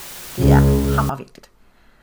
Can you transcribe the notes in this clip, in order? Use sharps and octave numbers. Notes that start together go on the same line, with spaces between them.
C#2 C#3